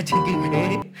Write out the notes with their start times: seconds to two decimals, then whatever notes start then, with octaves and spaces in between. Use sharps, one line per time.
0.12 D#2 B5
0.33 D#3
0.54 A#1